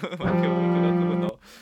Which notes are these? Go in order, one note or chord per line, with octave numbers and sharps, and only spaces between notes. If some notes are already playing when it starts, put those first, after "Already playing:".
F3 G3